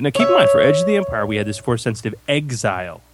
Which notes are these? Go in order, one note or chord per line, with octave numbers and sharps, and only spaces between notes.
C#5 E5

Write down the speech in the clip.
Now keep in mind, for Edge of the Empire, we had this Force sensitive exile,